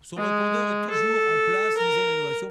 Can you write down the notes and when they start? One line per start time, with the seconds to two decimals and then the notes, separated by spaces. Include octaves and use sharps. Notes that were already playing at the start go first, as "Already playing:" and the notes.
0.17 G#3
0.90 A4
1.77 A#4